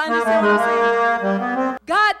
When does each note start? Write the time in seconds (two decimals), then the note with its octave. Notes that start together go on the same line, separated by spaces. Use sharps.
0.08 A#3
0.25 A3
0.41 G#3
0.57 A#3
1.22 G3
1.40 B3
1.55 C4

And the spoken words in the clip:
understand what I'm saying? God